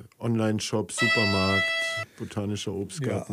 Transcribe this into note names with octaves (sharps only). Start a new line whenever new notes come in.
E5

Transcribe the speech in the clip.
Online-Shop, Supermarkt, botanischer Obstgarten?